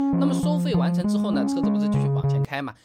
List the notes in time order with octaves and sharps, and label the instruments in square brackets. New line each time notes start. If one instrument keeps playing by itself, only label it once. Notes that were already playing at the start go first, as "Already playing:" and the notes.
Already playing: [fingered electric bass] C#4
F3
F3
F3
G#3
C#4
G#3
C#3
C#3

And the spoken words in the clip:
那么收费完成之后呢，车子不是继续往前开嘛？